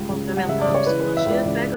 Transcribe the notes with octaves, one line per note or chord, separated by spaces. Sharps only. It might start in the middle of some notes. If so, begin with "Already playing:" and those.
Already playing: C#2 G3
C#3
G3
F#5
C#3 E5
D5
C#3
C#5
E3 B4
E3 B4
E5
C#2
D5
C#3 D5